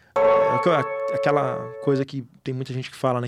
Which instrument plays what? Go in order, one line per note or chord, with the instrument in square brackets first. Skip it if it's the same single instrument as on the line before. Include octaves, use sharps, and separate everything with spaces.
[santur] A4 C#5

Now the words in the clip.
É, o que eu- aquela coisa que tem muita gente que fala, né?